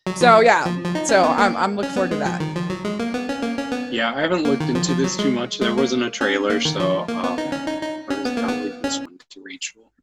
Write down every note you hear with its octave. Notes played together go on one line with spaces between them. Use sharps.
F#3
F3
F3
F3
D#4
C#4
B3
A#3
C#4
B3
G#3
F3
D#3
F3
F#3
G#3
A#3
B3
C#4
A#3
C#4
B3
A#3
D#3
F3
F3
F#3
G#3
G#3
A#3
C#4
A#3
D#3
F3
A#3
B3
D#4
C#4
D#4
D#4
C#4
B3
A#3
B3
C#4